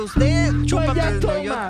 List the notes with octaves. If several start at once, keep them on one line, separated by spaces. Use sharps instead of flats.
E1 D4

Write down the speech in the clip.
usted chupa, Pues ya pero no, yo, toma.